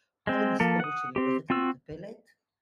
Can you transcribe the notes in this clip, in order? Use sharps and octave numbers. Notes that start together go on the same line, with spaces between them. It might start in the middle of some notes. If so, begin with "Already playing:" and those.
G#3 C4
F3 A#3 A4
F#5 D#6
C4 G4
C4 F4 F#4 E6